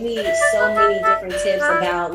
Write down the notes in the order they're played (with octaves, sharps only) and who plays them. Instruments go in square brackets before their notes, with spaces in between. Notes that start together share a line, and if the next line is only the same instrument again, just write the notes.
[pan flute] D5
E5
[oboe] D5
B4
A4
A4
[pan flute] D5
[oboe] D4
E4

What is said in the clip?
me so many different tips about